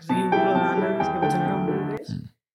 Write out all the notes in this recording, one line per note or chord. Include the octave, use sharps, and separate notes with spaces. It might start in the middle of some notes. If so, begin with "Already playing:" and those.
B2 A5
G3 E4 G5
B2 A5
G3 E4
E2 G5
D3 A3 G5
E2
D3 A3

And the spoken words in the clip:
riu, rodana, és que pots anar on vulguis Mm.